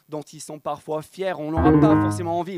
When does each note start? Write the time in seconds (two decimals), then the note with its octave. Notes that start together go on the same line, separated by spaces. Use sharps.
1.57 F2
1.65 D#3
1.73 D3
1.82 D#3
1.90 G#2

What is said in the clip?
dont ils sont parfois fiers. On n'aura pas forcément envie